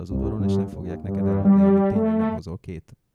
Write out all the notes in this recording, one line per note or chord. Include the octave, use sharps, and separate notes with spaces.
C2
G2
D#2
G2
G3
A3